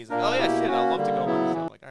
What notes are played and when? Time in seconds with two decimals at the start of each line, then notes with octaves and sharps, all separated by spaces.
0.09 A#2 A#3 D4 A#4
0.38 B2 A#3 E4 G4
0.67 A#3 C#4 F#4
0.96 D3 G3 A#3
1.24 C#3 F#3 B3 E4
1.52 E3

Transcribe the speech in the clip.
He's like, "Oh yeah, shit, I'd love to go on the show." I'm like, "All